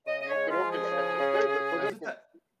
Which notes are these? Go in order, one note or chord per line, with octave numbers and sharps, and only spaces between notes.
C#3 D#5
D#5
C#5
G#3
F4
F3
G#4
C#3
C#3
C#3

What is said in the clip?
No creo que la cancha esté. Después Eso del está,